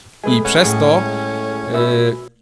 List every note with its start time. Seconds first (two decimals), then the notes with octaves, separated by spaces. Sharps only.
0.24 G#3 A3 G#4 B4 G#5
0.45 C#4 F#5
0.63 A2 G3 G#4
1.74 F#4 B4 E5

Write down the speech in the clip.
I przez to yy,